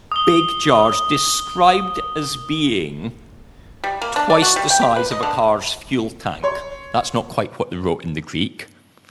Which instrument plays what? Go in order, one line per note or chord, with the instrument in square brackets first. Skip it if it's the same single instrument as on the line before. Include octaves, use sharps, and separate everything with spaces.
[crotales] D#6 G7
[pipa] G3
A#3
D4
D5
F#4
G3
G5
G4
B4
D#5
D3
[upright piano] C#5 C6